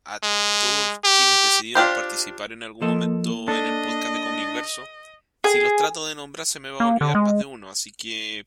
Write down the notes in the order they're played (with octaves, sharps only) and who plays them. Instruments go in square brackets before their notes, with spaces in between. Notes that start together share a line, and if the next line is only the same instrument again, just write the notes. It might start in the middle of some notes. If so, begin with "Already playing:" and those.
[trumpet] G#3
G4
[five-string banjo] D4 F4 G4 C5
[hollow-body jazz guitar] F3 A4 D#5 [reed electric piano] A#3
[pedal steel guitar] D4 [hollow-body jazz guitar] A4 [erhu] D#5
[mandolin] G#4
[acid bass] A#3
D3
G#3